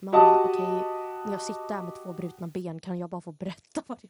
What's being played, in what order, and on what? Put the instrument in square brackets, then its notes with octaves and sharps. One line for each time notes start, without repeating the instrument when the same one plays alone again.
[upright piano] F#4 G4 D#5 F#5 A5 D#6